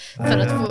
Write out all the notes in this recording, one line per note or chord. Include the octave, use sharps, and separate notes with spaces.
A#2
B2 D4
A#2 C#4